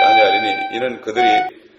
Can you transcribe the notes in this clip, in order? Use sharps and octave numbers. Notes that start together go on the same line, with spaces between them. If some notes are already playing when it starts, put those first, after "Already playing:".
Already playing: G5
F#5
F#5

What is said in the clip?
아니하리니 이는 그들이